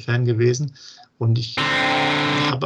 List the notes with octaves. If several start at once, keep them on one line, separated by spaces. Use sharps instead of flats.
D3 C4